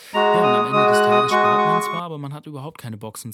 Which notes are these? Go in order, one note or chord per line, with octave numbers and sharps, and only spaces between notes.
G#3 F#4 A#5
D#6
G#3 F#4 D#6
F#6
D#6
G#3 F#4 C#6
D#6
C#6